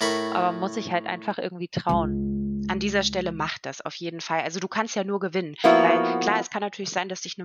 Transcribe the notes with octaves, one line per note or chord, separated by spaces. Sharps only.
A2 A#4 B5 C#6
C#2 G#3
F3 A#3 B3 E4 F#4